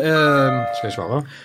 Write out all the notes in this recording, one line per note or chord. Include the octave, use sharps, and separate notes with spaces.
D#6
F5
D5
F5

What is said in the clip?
Eh, Skal jeg svare?